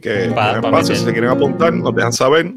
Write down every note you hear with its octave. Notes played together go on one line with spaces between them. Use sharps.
A#2 C4
A#3
C4 D#4
A#3 C4
A#3 C#4
F3
F3
F3
F3 C#4
F#3 C4
F#3 A#3
A#2
A#2